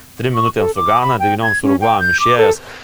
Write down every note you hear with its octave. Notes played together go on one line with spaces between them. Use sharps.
C#6
A4
D6
B5
G5
G#6
C#4
G5
G6
D6
A4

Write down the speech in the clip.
3 minutėms su Gana, 9 su Rugvam išėjęs,